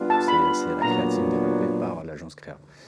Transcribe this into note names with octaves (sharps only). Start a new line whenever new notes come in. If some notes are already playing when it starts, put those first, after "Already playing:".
Already playing: G3 B3 D4 F4
A5
B5
A#2 F#3 B3 D4 A#5